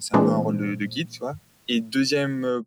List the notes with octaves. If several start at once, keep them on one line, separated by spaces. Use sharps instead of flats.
A#2 E3 G#3 C4 D4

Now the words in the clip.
c'est un peu un rôle de, de, guide, tu vois. Et deuxième